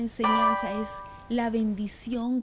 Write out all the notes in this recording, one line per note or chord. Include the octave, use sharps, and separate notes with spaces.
D5 G5 B5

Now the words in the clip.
enseñanza es la bendición